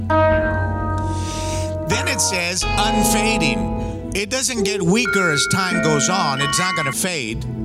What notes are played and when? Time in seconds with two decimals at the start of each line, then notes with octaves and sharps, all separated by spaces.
0.10 D#4
0.31 A#1
1.91 F#2 A#4
2.63 F1 A3 B3 G#4
4.57 G4 G#4
5.05 F6 F#6 C#7
5.71 A3 C4 E5 F#6 A#6 D7
6.37 C#6 A#6 F#7
6.57 B6 C7